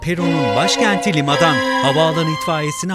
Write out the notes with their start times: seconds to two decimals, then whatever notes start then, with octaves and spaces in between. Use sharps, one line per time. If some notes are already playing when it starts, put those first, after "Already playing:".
0.17 C#4 B4 F5
1.28 C4 B5 G#6
2.13 C6